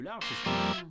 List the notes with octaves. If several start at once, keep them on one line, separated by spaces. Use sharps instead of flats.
A#3 C5
F2 G3 A#3 F4 E5